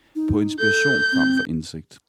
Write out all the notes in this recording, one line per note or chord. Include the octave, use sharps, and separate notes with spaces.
D#4
A4 G6
C4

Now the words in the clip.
på inspiration frem for indsigt.